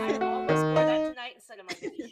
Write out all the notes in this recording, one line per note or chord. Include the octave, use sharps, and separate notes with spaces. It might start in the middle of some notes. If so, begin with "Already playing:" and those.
Already playing: A3
F#4
D#3
D#4